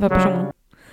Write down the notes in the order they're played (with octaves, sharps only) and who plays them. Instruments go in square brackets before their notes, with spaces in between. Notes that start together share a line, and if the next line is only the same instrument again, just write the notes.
[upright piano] C#3 G3 D4 F#4 C#5 [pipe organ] F#3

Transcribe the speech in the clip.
för personen.